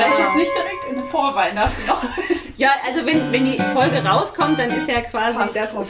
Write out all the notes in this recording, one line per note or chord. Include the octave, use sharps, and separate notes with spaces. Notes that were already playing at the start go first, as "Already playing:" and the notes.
C#5 C6 C7
D3 B3 C4
G3 C#4 D4 B4 C5 F#5
C3 D#3 E3
D#3 B4 G5
E2 B3 D#4 F#5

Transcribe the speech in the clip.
Vielleicht jetzt nicht direkt in Vorweihnachten noch. Ja, also wenn, wenn die Folge rauskommt, dann ist ja quasi fast das vorbei.